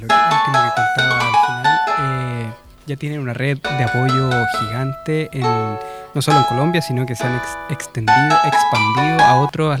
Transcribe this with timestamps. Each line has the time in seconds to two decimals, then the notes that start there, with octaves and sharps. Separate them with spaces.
0.09 G#4 B4 D5 E5 G#5
0.31 A5 C#6
0.54 E5 G#5
0.77 F#5
0.98 F#5
1.11 C#6
1.20 B5 D6
1.34 G#5
1.43 F#5
1.64 F#5 A5
1.87 G#4 B4 D5 E5 G#5
3.64 F#4 B4 D5 F#5
3.87 F#5
4.09 E5
4.31 F#5
4.54 E5
5.42 F#4 A4 C#5
6.30 E5 G#5
7.20 E4 G#4 B4 D5
8.08 F#5 A5
8.30 E5 G#5
8.52 G#5 B5
8.75 B5 D6
8.97 F#4 B4 D5
9.19 G#5 B5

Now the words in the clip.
lo que, último que contaba al final, ya tienen una red de apoyo gigante en no solo en Colombia, sino que se han extendido, expandido a otras